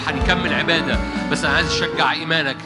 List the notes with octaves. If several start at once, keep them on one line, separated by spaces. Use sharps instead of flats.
F2 D3 F3 A#3 F#5 A5
C#3 G3 G#3 D4 E4 A4
A#1 F#3 D4 C#7
B1 F2 A#4 E5 C#6 F#6
A#4
C#3 F3 C4 F4 B4 C5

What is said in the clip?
هنكمل عبادة بس أنا عايز أشجع إيمانك.